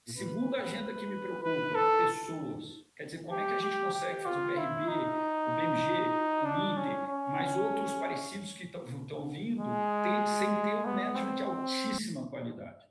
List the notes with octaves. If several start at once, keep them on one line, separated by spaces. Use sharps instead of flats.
B4
B4
A4
G4
G4
G4
F4
E4
D#4
D4
C#4
C#4
G#3
B3
C4
C4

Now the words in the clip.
Segunda agenda que me preocupa, pessoas. Quer dizer, como é que a gente consegue fazer o BRB, o BMG, o Inter, mais outros parecidos que estão vindo, tem, sem ter um management de altíssima qualidade.